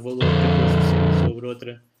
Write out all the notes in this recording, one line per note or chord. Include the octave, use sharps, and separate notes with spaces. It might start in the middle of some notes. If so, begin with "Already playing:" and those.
F2 D3